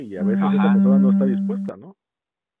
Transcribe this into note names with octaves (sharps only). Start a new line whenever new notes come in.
G3